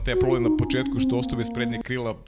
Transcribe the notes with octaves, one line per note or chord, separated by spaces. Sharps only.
F#4
F4
D#4
C#4
C#4
C#4
C4
A#3